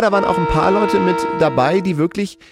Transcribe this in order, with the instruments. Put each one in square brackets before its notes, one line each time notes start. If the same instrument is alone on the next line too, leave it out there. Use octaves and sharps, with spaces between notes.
[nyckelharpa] E4 A#4